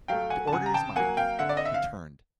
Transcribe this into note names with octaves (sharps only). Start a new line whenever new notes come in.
F#3 A3 F5 G5
F#5 G#5
A5
C#3 F#5 G#5
A#5
G5 A5
F#3 A#3 F#5 G#5
F5 G5
D3 E5 F#5
D5
D#5
E5
F5